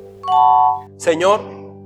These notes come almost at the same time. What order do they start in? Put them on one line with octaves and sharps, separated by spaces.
C#6 F#5 A5 B5